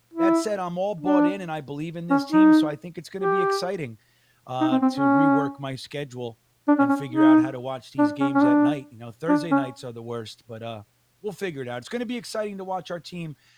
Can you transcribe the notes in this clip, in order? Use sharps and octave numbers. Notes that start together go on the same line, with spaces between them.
E4
D4
C#4
D#4
G4
D#4
C4
C4
C#4
D4
C#4
C#4
D#4
D4
C#4
C#4
D4
D4
C#4